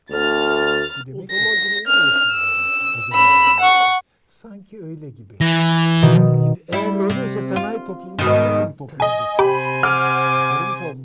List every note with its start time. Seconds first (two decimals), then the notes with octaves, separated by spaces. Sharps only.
0.10 D2 F6 A6
1.31 A#6
1.87 F6
2.32 E6
3.13 B5 E6
3.60 F#5 C#6
5.41 E3 A#6
6.02 B2 D#3
6.73 G3 E4
7.10 C3
7.56 F4
8.19 G#2 B2 D#3
9.00 D#5 G#5
9.39 C3 G4 C5 G#5 B5
9.83 F#5 D6 F6